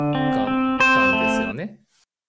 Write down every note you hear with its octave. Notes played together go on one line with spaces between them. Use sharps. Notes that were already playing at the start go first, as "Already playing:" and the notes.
Already playing: D3
C4
C4
C4 C5
A3